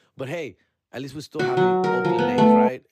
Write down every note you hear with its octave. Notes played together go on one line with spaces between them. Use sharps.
F#4
F#3
A#4
F3
B3
A3